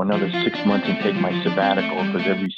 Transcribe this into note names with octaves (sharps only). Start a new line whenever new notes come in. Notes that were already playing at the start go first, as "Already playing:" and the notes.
F3
F4
D4
C4
A3
G3
F3
F3
D4
C4
A3
G3
A3